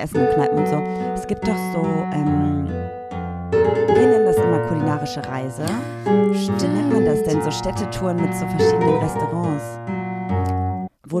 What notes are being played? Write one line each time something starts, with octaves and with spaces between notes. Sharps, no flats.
B3 A4
F#3
B3
F#3
F#3
F2
B3
F2
A#2 A4
G#4
A4
G#4
B3 A4
A#2
B3
A#2
A#2
G3 G#4
A#2
F#3 A4
A#2
A#2
F#3
A#2 A4
A#4
B4
A#2
A#4
A#2
F#3
F#2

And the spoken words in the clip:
Essen und Kneipen und so. Es gibt doch so, ähm, wir nennen das immer kulinarische Reise. Wie nennt man das denn? So Städtetouren mit so verschiedenen Restaurants. Wo